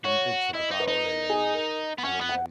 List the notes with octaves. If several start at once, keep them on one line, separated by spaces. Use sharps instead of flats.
F#4 C#5
E4 D#5
D#4
B4
D#4
A#4
G#4
A#4
B3
C#4 F#5
B3
F#5